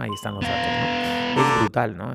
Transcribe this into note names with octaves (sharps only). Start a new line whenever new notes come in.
C6 F#7
B3 F5
D3 A#5 D6